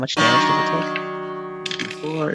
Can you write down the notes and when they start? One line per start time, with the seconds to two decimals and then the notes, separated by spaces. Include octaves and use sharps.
0.17 D#3 F#3 D4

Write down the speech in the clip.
much damage does it take? D4